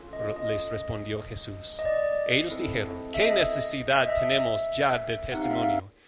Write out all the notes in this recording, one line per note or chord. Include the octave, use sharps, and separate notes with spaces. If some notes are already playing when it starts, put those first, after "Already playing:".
Already playing: C#4 F4 A4
D#5
D#5
D#5
D5
D#5
C4 E4 A4
E5
D#5
E5
D#5
E5
C4 D#4 G4 F#5
F5
E5
F5